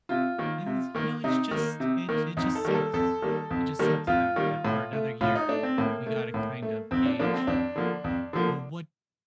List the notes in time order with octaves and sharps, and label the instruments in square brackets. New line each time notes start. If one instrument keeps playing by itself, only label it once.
[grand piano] C3 F4
D#3 A#3
C3
D#3 A#3
C3 D#4
D#3 A#3
C3
D#3 A#3
F2 D#4
A4
D#3 G3 A#3
A4
F2 A4
D#3 G3 A#3
F2
D#3 G3 A#3
F2 F4
D#3 G3 A#3
A2
A3
A2 F4
D#4
A3 D4
C4
A2 A#3
A3
A2
A3
F2 C4
D4
D3 F3 A#3 D4
C4
F2 D4
D3 F3 A#3
F2
D3 F3 A#3